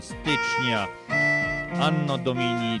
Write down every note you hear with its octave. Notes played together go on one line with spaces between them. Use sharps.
A#4
D3 E5
F3
F4